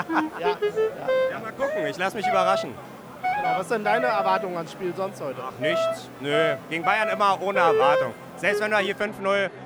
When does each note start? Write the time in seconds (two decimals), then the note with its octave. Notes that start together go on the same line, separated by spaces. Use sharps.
0.09 E4
0.15 D#4
0.45 G#4
0.62 G#4
0.77 A4
1.08 C5
1.61 C#5
1.70 D#5
2.23 F#5
2.32 E5
3.24 F#5
3.34 G#5
3.44 F#5
3.86 F#5
3.93 E5
4.02 D#5
4.10 E5
5.62 D#5
5.71 E5
6.32 E5
6.83 F#5
6.94 E5
7.55 C5
7.68 A4
7.82 C5
8.49 G#4
8.79 F#4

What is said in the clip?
ja. Ja, mal gucken. Ich lasse mich überraschen. Genau. Was sind deine Erwartungen ans Spiel sonst heute? Ach, nichts. Nö. Gegen Bayern immer ohne Erwartung. Selbst wenn wir hier 5-0